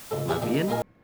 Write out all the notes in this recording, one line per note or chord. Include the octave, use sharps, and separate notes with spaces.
C#2 G#2 A4
E4 G4 G#4 D5 E5 F#5
A#2 F3 D4
D#4
B3 D#4 F4 A#4 D#5 G#5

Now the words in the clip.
Más bien,